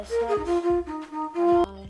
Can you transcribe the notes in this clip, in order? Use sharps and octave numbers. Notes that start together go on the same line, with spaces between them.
A#4
G#4
D#4
F4
F4
D#4
D#4
F4